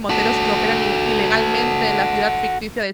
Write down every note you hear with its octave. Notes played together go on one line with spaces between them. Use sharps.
F#4 A4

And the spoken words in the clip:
moteros que operan ilegalmente en la ciudad ficticia de